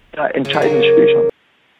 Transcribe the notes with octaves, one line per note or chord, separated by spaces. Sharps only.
C#3
F#3
A#3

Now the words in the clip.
ja, entscheidendes Spiel schon.